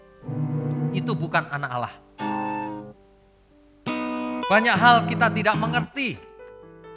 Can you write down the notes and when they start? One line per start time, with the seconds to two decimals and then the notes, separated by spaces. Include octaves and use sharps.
0.24 A#2 D3 D#3 B3
2.19 G#2 C3 D#4 A5
3.88 B3 D#4
4.43 B4
4.75 G#2 E3
5.54 E2 D#3